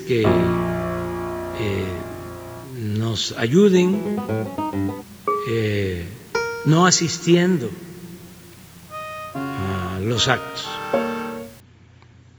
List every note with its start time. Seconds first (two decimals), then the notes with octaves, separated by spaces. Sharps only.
0.24 A#1 F2
3.76 D4
3.93 E3
4.05 G#3
4.17 B3
4.29 A2
4.45 C#4
4.58 D#4
4.73 G2
4.89 B3
5.27 G#4
6.35 A#4
8.91 D#5
9.35 C#3 F4 F#4 C#5
10.12 A#4 D#5
10.63 D#3 G3 A4
10.93 A#3 C#5